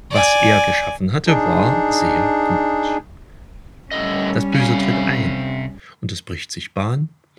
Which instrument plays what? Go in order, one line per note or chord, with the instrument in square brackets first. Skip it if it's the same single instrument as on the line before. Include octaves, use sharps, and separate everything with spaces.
[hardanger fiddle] D5 G#5
[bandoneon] D4 D#4 G#4
[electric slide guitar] A2 D3 D#5 [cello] G3 C#4
[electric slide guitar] C3 F5 G#5